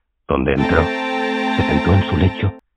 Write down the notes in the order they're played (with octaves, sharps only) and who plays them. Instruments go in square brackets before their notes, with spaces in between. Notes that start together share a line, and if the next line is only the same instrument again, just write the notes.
[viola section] A3 C4 G5 A5 A#5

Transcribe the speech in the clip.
donde entró, se sentó en su lecho